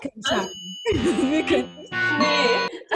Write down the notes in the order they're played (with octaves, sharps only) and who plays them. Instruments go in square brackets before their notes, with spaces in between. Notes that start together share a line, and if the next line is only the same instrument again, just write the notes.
[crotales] F#7
[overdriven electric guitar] F2
[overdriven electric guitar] A#2 [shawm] F#4
[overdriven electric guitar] F#3 A#3 [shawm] B4 [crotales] C#6